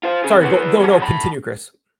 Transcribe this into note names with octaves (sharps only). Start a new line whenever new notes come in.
F4 C5
C#3 G#4
E3 B3
F3 F#3
A5 B5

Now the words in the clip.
Sorry, go no no continue, Chris.